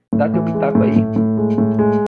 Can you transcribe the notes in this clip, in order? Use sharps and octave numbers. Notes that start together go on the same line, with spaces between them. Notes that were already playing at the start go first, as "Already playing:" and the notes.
A2
E3
G#3
A2
A2
A2
G#3
A2
G#3